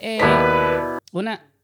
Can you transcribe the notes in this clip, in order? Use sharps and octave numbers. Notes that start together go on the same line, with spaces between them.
D#2 B2 E4 B4 D5 B6